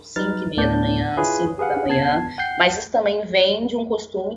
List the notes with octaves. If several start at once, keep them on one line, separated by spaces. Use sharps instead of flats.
F#3 D#4 B4 F6 A6
D2 A2 B3 D4 D5 G6
E4 F4 G#4 B4 C#5
G4 G#4 B4 F5 F#5
B3 A5 G#6 C7
F#5 G5 G6 C7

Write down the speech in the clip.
5 e meia da manhã, 5 da manhã, mas isso também vem de um costume